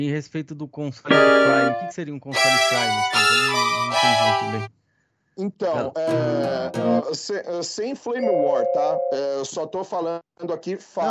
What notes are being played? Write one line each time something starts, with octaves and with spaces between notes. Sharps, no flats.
C#4 G4 G#4 A#4 D5 D#5 F6
F4
G4 E5 E6 G#6 B6 D7
F#5 B5
G#4 E6 F6 A6
D#5 B5 D6
D5 E5 G5 G#5 B5
G4
B2 D#3 E4
F2 G3
A#2 F3 A#3
C5 C#5 F5